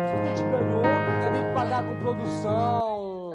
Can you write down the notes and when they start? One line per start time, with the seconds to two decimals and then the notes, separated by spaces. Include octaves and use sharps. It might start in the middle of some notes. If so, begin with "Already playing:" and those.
Already playing: F3 F4
0.13 G#2
0.37 D#3
0.60 G#2
0.84 D#3 D#4
1.07 G#2
1.30 D#3
1.54 G#2
1.78 D#3
2.01 G#2
2.25 D#3
2.48 G#2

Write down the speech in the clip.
Tudo que a gente ganhou, você tem que pagar com produção.